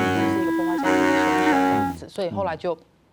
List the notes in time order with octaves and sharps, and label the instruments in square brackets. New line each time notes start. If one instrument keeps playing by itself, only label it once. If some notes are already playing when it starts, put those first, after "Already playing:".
Already playing: [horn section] F#2 F#3
[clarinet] E4
C#4
[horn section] F#2 F#3 [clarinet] D#4
[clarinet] D#4
C#4